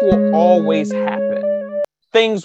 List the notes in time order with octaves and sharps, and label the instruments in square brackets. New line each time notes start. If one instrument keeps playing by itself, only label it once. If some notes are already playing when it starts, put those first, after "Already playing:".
Already playing: [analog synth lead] C#5
[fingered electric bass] G#3
[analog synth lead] C5
C#5
D5
C#5
D5